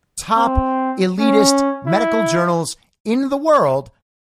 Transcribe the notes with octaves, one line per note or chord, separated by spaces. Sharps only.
C4
C#4
E4